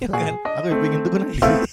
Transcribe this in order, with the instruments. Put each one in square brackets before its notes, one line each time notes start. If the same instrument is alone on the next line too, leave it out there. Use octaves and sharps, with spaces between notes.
[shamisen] F#4 [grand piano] G#4
[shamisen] D4 [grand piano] D#5
[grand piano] A3 C4
[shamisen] C#3 E4 F5 [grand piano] A3 B3 C4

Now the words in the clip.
iya kan? Aku ya pengen tuh di